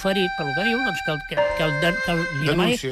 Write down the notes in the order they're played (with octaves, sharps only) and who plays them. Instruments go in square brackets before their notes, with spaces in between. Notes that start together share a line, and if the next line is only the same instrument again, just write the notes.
[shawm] G5
[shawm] C5 [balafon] D5 A#5